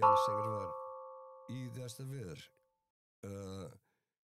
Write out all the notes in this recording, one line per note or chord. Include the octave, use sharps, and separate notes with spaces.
C5 A5 B5 C#6 D6 E6